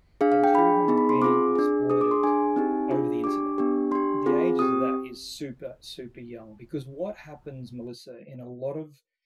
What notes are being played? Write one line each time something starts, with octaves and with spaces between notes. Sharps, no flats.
D4 G#4 F5
F5
G5
D4 G#4 B5
B3 D#4 G#4
B5
C6
C4 F4 G#4 D6
D4 G#4
D4 G#4 D#6
D6
C6
D4 G#4 G#5
C4 D#4 G4
D4 F4 G#4
D4 G4 D6
B3 D4 G4
D4 G4 C6
C4 F4 G#4
C4 G4 D#6